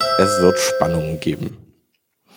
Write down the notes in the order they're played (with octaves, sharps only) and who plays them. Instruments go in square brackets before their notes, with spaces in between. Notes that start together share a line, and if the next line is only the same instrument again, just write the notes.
[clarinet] C5 [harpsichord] E5